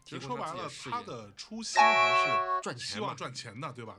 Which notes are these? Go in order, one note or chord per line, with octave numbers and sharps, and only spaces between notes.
F#4 C#5 E5 G#5 A5 A#6 D7